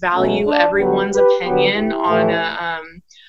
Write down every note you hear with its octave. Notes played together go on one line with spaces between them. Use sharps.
B2 F#3 A3 C#4
D4
D3 F#3 B3 G4 B4
G4 B4
D3 F#3 B3 G4 B4
E4 G4
A2 E3 A3